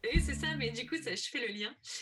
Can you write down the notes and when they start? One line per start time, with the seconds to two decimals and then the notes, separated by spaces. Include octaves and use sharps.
0.15 D2 A3